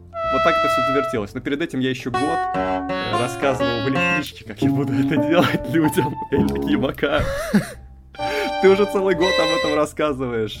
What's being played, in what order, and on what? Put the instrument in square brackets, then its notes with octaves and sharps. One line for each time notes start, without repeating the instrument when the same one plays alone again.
[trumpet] E5
[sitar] F#4
F#2
F#3
F4
G#2
C#4
F3
[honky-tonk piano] C#3
D4
A5
C#2
[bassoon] D4 [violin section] G5
[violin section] C5 B6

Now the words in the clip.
вот так это все завертелось. Но перед этим я еще год э, рассказывал в электричке, как я буду это делать людям. И они такие, Мака, ты уже целый год об этом рассказываешь.